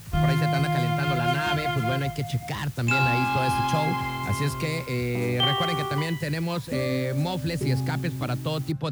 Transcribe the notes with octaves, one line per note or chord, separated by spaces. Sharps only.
D#3 F4 F5
C3 F4 G#5 C6 F6 E7
G2
F#4 G4 G7
B5
C4 D5
C3 F#4 G#4
D#4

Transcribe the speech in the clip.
Por ahí se te anda calentando la nave, pues bueno, hay que checar también ahí todo ese show. Así es que eh, recuerden que también tenemos eh, mofles y escapes para todo tipo